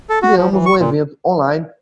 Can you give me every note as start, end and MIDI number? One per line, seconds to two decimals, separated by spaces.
0.09 0.19 69
0.22 0.35 66
0.37 0.49 53
0.52 0.66 52
0.66 0.75 85
0.80 0.90 46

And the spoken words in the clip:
criamos um evento online